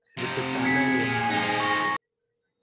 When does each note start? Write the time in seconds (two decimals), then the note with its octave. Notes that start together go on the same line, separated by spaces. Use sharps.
0.17 F2 C3
0.64 G#4 G#6 B6 C#7
0.99 A#2
1.30 F3 D#4
1.60 C#6 A#6